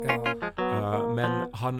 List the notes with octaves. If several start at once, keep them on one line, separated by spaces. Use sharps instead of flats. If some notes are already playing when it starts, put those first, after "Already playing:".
Already playing: A#3
C#4 F4
C#4 F4
F3 G#3
F#3 B3
A#3
F3 B3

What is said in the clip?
Ja. Eh, men han...